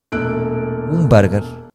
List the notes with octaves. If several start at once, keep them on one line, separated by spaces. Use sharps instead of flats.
E1 A#2 A3 E6 F#6 D7